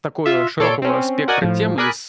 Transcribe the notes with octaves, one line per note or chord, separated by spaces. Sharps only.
F4 E5
A#2 A4 C#5 D5 C6 D7
C4 C#4
F#4 A#4 D5 D#5 F#5 G#5
A2 F3
G#4 A#4 D5 G#5 B5 F#6